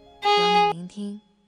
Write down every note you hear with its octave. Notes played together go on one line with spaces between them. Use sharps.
G#4